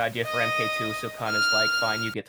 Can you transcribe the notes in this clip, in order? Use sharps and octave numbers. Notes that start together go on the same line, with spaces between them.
D#5 D#6
F6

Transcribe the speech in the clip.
idea for MK2. So Khan is like, "Fine, you get